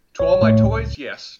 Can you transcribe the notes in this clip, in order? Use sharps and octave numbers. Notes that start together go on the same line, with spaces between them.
A1 C#5
A2 A3
C#2